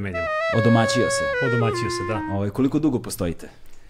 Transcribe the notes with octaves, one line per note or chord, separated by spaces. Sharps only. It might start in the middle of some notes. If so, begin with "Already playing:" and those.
E5
D#5
E5
C#5
B4
A#4
G#4
F4
D#4